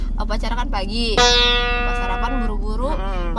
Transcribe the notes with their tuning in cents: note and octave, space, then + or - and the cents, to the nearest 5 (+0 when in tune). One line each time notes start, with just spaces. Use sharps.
B3 -35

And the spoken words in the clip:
Lupa- upacara kan pagi lupa sarapan buru-buru Mm-mm.